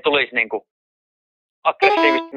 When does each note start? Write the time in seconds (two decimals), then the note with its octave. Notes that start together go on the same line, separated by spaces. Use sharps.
1.82 G4
1.89 G#4
1.97 E4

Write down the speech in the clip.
tulisi niin kuin aggressiivisesti